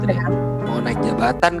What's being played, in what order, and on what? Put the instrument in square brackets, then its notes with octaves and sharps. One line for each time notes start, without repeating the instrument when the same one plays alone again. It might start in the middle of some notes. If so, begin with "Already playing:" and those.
Already playing: [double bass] B2 [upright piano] G#3
[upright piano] D4 G#4
[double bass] D3 [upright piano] G#3
[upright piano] B3 D4 G#4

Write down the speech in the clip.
dengan mau naik jabatan